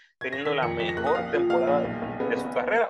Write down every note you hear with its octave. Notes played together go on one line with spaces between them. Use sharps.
G#6
A#6
D#3 B6
F2 C#7
F2 B6
A#6
A#3 F#6
D#6
A#1 F5
F3
A#1 F5
A#1
B1
B1
B3
B3